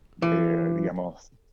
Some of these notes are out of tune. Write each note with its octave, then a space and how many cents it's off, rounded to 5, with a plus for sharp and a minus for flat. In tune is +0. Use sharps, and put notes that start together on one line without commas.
E3 +35